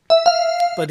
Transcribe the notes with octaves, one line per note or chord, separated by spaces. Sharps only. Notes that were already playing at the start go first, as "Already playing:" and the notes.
E5
F5